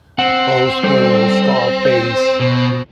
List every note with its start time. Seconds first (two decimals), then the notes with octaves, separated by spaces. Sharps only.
0.19 C4 F#5
0.83 G3 A4 C5
1.85 C5
2.40 B2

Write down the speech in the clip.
old school Scarface,